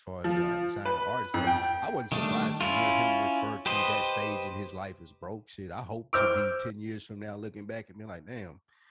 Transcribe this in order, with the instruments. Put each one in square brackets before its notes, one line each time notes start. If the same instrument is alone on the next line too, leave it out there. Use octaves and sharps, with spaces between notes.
[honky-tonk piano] F3
B4
F2
G5
[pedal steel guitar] D#3 G3 A3 D4
C#4 E4 F4
G4 B4 C5 D#5
[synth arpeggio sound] C5 F6 D7 [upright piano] D6 E6 G6